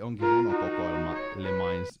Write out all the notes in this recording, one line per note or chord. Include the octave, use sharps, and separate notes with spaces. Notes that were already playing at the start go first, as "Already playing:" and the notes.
F4 A#4
D#4 F#4
C#5
B4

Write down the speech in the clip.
onkin runokokoelma Le Mains